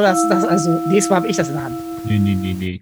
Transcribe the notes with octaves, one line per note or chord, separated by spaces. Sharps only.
E4 F5 E6